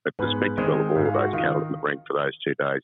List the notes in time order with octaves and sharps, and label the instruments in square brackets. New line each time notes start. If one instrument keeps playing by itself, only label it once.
[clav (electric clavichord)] G#2 [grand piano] B3 B4
[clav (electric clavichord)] D#3 G#3 [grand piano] C4 C5
[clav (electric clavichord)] G#2 [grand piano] E4 E5
[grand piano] F5
F#4 F#5
[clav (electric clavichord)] D#3 [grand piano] F4 F5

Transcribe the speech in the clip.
But the spectacle of all of those cattle in the ring for those two days